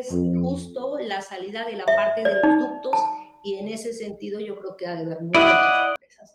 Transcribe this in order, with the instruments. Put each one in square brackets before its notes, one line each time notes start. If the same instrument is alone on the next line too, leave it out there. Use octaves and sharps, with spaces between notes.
[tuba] F2
[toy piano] E5
D5
D#4
A5
[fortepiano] E4 [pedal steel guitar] D5 D#5 F#5